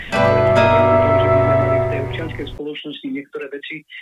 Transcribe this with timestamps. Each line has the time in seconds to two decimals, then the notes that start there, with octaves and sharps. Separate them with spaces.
0.12 G2 B2 G3 A3 B4 E5
0.56 G3 A#3 D#5